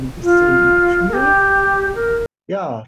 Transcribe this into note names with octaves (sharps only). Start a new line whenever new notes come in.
F4
A#4
G4
A#4